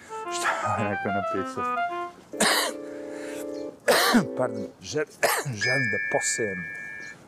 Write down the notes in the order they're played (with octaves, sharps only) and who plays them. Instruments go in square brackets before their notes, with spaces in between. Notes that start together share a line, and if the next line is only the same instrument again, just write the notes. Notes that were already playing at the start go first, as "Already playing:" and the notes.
[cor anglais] A4
F4
E5
D#5
G#3
G5
F5
E5
C4
B3
F5
F4
[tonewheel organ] D4 E4 G#4 A4 C5 D5
D#6
C4 E4 G4 A4 B4 C#5
[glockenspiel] G#6 A6 C#7 D7